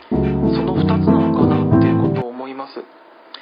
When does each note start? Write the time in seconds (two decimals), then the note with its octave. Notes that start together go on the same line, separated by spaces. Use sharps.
0.11 C#2 C#3 F#3 A3
0.43 C3 E3 A3
0.75 F#2 D#3 F#3
1.07 E3 A3 C4 E4 A4
1.39 G#2 D#3 G3 B3
1.71 A2 E3 A3 C4
2.03 D3 G3